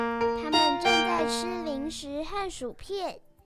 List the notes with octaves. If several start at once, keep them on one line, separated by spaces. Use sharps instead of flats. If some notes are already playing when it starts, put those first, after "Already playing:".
Already playing: A#3
A#4
F4 A#5
A#3 G5
A#3